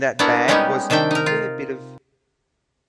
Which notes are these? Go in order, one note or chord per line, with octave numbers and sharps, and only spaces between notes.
B3 D4 E4 F#4 A#4
G3 G#3 B3 C#4 D#4 G4
C3 D#3 D4 E5 G5
D#4 A#4
F4